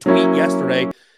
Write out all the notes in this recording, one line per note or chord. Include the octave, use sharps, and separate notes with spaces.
F#3 A#3 C#4 E4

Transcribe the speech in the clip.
tweet yesterday